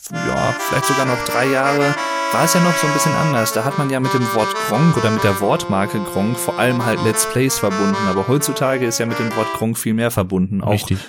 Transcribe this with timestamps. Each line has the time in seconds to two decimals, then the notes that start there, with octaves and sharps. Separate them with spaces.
0.13 D4 F4
0.35 D4 F4
0.59 E4 G4
0.81 E4 G4
1.04 A#3 D4
1.27 A#3 D4
1.45 C#4
1.62 A#3 D4
1.79 D4 F4
1.96 C#4 E4
3.34 C#4
3.50 A3
3.68 G3
4.03 G3
4.19 G3
4.37 G3
4.54 A3
4.72 G3
4.95 A3
5.17 G3
5.40 F3
6.68 F3
6.78 G3
6.95 F3
7.12 A3
7.46 A#3
7.69 A3
7.92 G3
8.15 G3
8.39 A3
8.61 C#4
8.84 C#4
9.07 A#3 D4
9.30 E4 G4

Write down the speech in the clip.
ja, vielleicht sogar noch drei Jahre, war es ja noch so ein bisschen anders. Da hat man ja mit dem Wort Gronk oder mit der Wortmarke Gronk vor allem halt Let's Plays verbunden. Aber heutzutage ist ja mit dem Wort Gronk viel mehr verbunden, auch Richtig.